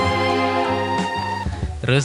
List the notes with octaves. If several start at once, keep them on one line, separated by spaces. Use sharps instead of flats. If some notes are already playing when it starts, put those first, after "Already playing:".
Already playing: C4 F4 G#4 C6
A#5